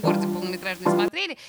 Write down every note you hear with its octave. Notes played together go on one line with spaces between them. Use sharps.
E3 G3 D4 F4
E3 G3 D4 F4